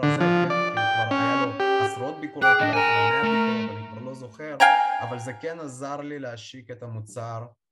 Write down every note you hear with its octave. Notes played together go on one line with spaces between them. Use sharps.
D3
F3
D5
G5
C#4
G4
G#4 G5 D6 F#6
D3 D4 D#5
A#4 D#5 G#5 A#5
A3
F5 G5 G#5 A#5